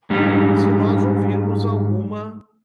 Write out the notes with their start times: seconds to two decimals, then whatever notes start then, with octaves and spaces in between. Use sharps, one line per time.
0.10 G#2 G3